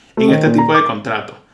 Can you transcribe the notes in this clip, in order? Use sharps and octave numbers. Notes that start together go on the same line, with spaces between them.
A3
D#3
A#2
A#5
D6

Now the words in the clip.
en este tipo de contrato